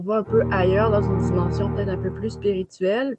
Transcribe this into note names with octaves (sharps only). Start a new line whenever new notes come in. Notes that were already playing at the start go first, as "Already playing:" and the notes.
D#2 A#2